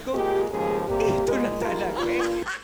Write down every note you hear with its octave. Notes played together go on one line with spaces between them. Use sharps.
A#2 G#3 G4
D#2 C#3 F3 G#3 G#4
C3 G3 A#3 G4
A#2 G#3
G#2 G3 A#3 F4
G2 G3 A#3 F4